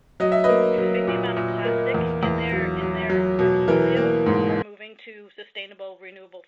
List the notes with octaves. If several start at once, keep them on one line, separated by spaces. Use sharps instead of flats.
F#3 D#5
E5
A#3 B4 D#5
F#3
A#2
A#2
A#3
E2
E2
F#3
F#3
F#3
B2
E3 A#4
A#3
G#2